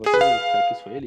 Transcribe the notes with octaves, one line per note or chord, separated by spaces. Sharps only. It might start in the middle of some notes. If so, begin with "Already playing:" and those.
G#4
B4
F5